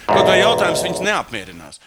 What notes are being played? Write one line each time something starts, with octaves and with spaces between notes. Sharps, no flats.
B1 E2 G#2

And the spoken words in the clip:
Kaut vai jautājums viņus neapmierinās.